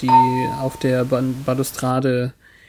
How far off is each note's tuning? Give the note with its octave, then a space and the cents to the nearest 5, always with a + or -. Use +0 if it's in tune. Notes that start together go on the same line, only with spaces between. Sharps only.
A#5 -45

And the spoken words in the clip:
die auf der Ban- Balustrade,